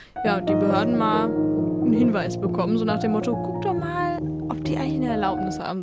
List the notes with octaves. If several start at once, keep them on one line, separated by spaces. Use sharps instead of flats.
F#5
A#1 F5
G#2 D#3 D#5
A#1 C#5
G#2 D#3
A#1 A#4
G#2 D#3
A#1
G#2 D#3
A#4
A#1 C5
A#2
A#1
A#2
A#1 F5
F#5
A#2 F5
C#5
A#1 G#5
A#2 A#5
D#2
D#3
D#2
D#3
D#2
D#3
D#2 F5
F#5
D#3
F#5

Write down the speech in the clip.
ja die Behörden mal einen Hinweis bekommen, so nach dem Motto, guck doch mal, ob die eigentlich eine Erlaubnis haben,